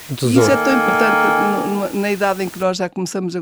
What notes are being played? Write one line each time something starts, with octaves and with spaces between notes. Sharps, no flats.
D#3 A#3 A4 G#5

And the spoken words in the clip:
Um e isso é tão importante numa, na idade em que nós já começamos a